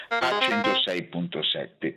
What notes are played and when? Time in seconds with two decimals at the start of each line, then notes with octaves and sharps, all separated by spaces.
0.11 A#3
0.21 F3
0.31 G#3
0.41 C4
0.51 A#3
0.64 C4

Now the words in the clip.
a 106.7.